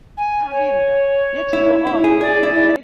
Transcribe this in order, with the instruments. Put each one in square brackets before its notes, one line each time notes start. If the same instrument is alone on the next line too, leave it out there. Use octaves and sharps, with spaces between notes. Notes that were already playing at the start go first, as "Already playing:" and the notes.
[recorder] G#5
C#5
[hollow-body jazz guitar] E4
E4
G#4
[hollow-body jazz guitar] G#4 [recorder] D5
[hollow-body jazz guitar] E4
[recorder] D5